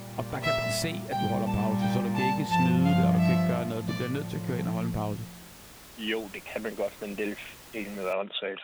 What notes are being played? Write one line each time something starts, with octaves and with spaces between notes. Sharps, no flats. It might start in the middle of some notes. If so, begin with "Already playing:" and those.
Already playing: A#2 G3
E5
A#2 G3 G5
A5
G5
A5
G2 F3 A5
F5
E5
A2 F3 D5